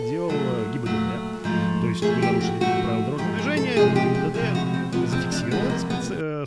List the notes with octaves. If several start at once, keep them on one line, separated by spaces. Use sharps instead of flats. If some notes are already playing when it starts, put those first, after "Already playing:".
Already playing: A4
A#2 F#3 A3
A#2 F#3 A3
G#2 F3 A3
G#2 F3 A3 G#4
G4
F#4
G#2 F3 A3 F#4
G#2 F3 A3 G4
G#4
A4
E2 C3 F3 G#3 G#4
G4
G4
E2 C3 F3 G#3 G#4
F#4
C4
E2 C3 F3 G#3 B3
C4
D4
E2 C3 F3 G#3 B3
A#3
B3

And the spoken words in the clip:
делал ГИБДД, то есть вы нарушили правила дорожного движения, ГИБДД зафиксировал это спец- э,